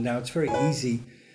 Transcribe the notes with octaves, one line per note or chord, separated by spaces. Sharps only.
B4 C#5 G#5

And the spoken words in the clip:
Now, it's very easy